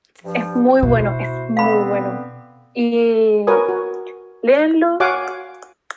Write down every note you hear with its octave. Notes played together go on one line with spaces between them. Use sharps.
G2 F3
B2 E4 F#4 C5
D3 B3 C4 F5 B5
F#4 A#4 B4 C#5 G#5 D#6
F#4
F#4 C#5 F5 F#5 G#5 D6